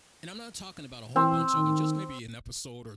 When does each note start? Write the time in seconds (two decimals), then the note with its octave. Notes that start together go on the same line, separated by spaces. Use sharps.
1.16 E3 C4
1.56 D#3